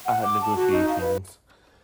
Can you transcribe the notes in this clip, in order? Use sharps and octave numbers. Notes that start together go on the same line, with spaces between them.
F#5
D6
A5
F#4
D#4
F5
B4